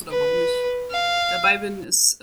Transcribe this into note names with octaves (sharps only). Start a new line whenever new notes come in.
B4
F5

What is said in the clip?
oder warum ich dabei bin, ist